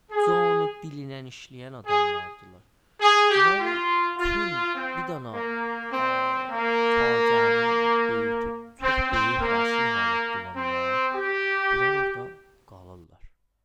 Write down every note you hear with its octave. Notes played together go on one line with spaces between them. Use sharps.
G#4
G#4
G#4
G4
F4
F4
C4
A#3
C4
A#3
C4
C4
A#3
C4
G4